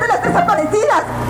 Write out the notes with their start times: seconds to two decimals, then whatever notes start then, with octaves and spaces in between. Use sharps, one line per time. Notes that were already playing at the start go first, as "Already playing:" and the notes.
Already playing: D#2 C#3 D#5
0.24 D#2 C#3 F3 F5
0.39 F5
0.53 D#5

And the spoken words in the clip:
de las desaparecidas?